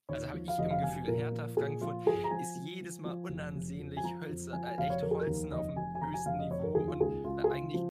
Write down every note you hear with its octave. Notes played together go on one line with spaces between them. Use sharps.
D#2 C#5
F3
F5
F1 D#5
F5
F1 G#5
G#5
A#2 A#4
F3
A#2 G#4
F3 F4
F3 G#4
A#5
F3 G#5
F3
F3
F3
F1
F1
F2
G#5
F3 A#5
F2
F3 G#5
G#5
F1 F5
C#5
F1 A#4
G#4
A#4
D#2
F1 D#5
F1 G#5
G#5
F1 A#5
G#5
F1 F5
D#5
F1 C#5
A#4
D#2 G#4
F4
C#2 G#4
C#2 F4
G#4
C#3 F4
F3